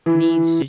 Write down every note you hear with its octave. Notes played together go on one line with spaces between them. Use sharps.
E3